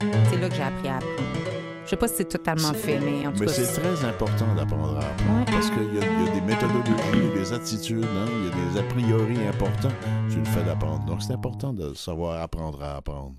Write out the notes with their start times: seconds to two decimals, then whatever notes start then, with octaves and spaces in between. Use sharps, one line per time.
0.01 G#3
0.13 A2
0.25 B2
0.51 F#3
1.01 E3
1.18 D3
1.34 E3
1.45 F#3
1.51 E3
2.74 A3
2.83 G#3
2.91 F#3
3.01 E3
3.52 F#3
3.68 E3
3.84 D3
4.01 F#2
4.26 G#2
5.01 F#2
5.18 G#2
5.47 A3
5.52 G#3
6.01 A3
6.26 G#3
6.51 G#3
6.69 G#3
6.86 G#3
6.98 F#3
7.01 E3
8.02 D3
8.27 D3
8.52 C#3
8.77 B2
9.03 A2
9.19 B2
9.35 C#3
9.52 B2
9.65 G#2
9.78 G#2
9.89 F#2
10.02 A2
10.45 A2
10.53 G#2